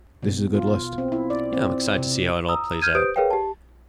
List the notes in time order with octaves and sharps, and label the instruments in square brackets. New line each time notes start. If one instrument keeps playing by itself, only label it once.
[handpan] B2
F4
C4
E4
D5
C4
C3
[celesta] A#5 D#6 E6
F6 G6 G#6 D#7
G4 B4 C5 D#6 G6 D7
G#4 A#4 B4 C#5 F5 G5
G4 A5